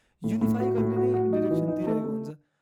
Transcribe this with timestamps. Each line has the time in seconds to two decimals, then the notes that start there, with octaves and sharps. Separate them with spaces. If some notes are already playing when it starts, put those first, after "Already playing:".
0.24 A2
0.41 A2
0.60 F#4
0.78 A2
0.96 F#4
1.14 F#4
1.33 D#4
1.51 E3
1.68 D#4
1.87 A3
2.05 A3